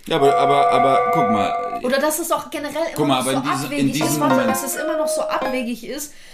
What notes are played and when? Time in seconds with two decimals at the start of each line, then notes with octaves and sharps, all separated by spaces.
0.18 B4 F5 F#5 D6
4.01 A#3 E4
4.30 B3 A#4 C5 C#5 F5 A#5
4.48 F4 A#4 C5 C6
4.72 D#4 D#5 F#6
5.41 C4 G#5